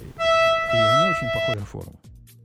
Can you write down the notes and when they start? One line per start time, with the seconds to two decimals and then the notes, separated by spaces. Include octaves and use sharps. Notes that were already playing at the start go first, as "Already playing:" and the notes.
0.20 E5
0.69 E5
1.17 E5